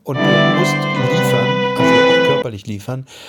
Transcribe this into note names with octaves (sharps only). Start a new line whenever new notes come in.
D3 G3 B3 E4 D5
C5
C3 G3 B3 B4
E3 A3 C4 B4